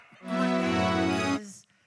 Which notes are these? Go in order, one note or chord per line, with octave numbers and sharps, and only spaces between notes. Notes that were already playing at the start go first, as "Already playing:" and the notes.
F#3 B3 E4 E5
F#2 A2 E4 F#4 F#5
C#4 D#6